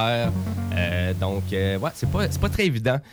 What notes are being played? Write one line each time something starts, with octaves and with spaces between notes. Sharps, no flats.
F#2 C#3 F3
F#3
A3
A#3
F2 C#3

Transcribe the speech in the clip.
fire Euh, donc, euh, ouais, c'est pas, pas très évident.